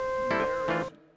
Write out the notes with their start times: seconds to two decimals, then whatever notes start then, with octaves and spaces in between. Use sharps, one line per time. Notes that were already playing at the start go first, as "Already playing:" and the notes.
Already playing: C5
0.31 G3 C4 E4 A4
0.68 E3 A3 D4 F4